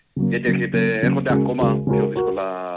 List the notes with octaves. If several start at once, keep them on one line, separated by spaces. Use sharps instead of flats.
C#3 F#3 A#3
C#3 F#3 A#3
C#3 F#3 A#3
C#3 F#3 A#3
C#3 G#3 C#4 F#4 A#4
C#3 G#3 C#4 F#4 A#4
C#3 G#3 C#4 F#4 A#4
F#4 A#4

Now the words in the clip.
Γιατί έρχεται, έρχονται ακόμα πιο δύσκολα